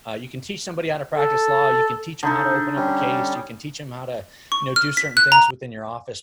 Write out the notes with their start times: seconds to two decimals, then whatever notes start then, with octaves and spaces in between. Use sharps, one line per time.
1.15 A4
2.23 D3 D#4 A4
2.76 G3 C#4
4.52 C#6
4.76 F6
4.97 B6
5.17 F#6
5.32 A#5